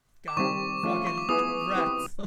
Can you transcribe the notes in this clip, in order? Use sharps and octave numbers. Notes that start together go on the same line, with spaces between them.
D6
D#3 G3 C4 C#6
F3 A3 C#4 F4
C#6
D6
B3 E4 G#4 B4 D#6
C4 E4 G4 B4